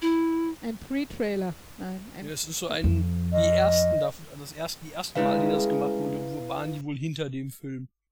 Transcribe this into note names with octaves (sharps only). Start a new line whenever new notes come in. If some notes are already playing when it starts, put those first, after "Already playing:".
E4
F2
D#5
C#3 G3 G#3 E4 B4 F5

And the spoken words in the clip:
Ein Pre-Trailer. Nein, ein Ja, es ist so ein, die ersten, davon- das erste, die ersten Mal, die das gemacht wurde, wo waren die wohl hinter dem Film.